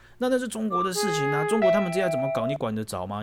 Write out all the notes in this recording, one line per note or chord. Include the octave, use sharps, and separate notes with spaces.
D6
G#4
E5 G5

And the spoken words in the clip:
那那是中国的事情啊，中国他们这样怎么搞，你管得着吗？